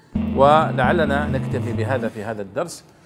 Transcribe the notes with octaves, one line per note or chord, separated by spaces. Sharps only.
E2 G#3 A#3
C3
C3
E2 G#3 A#3
E2
C3
G#2
G#2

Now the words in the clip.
ولعلنا نكتفي بهذا في هذا الدرس